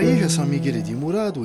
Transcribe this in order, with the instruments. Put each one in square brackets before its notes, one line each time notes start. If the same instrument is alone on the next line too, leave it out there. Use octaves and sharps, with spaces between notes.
[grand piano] E3